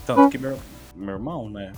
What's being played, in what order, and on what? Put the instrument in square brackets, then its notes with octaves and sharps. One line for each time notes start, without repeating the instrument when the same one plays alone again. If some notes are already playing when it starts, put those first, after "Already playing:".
[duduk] C#4 [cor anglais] B4